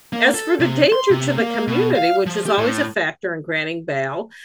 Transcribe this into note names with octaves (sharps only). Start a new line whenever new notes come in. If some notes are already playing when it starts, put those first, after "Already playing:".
A#3
A4
C3
C6
C3
A#3
B2
F5
F3
G4
A2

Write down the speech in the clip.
As for the danger to the community, which is always a factor in granting bail,